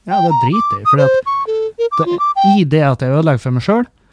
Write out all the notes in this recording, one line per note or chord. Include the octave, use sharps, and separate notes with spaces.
G5
A#5
D6
D#6
C5
C#6
A4
A#4
D6
F4
D6
G5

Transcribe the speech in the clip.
Ja, det driter jeg i. for i det at jeg ødelegger for meg sjøl,